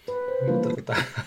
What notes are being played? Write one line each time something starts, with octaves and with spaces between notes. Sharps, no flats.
B4
C5
E3 G3 A#3 D4 F4 B4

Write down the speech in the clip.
mutta tota,